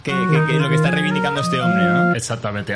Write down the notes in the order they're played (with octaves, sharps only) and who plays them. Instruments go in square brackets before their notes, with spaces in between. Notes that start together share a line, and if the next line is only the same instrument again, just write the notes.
[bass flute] F#3 [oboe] F#4
[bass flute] D#3
[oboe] D#4
[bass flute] D#3 [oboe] D#4
[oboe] F4
[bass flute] D#3
[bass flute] F3 [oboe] G#4
[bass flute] F#3
[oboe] A#4
D#5
[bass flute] F3
[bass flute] F3 [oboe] F5
[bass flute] F#3
F3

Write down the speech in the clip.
que, que- que lo que está reivindicando este hombre, ¿no? Exactamente.